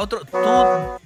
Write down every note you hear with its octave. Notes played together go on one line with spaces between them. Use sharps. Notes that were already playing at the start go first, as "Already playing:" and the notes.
F#3 B3 F#4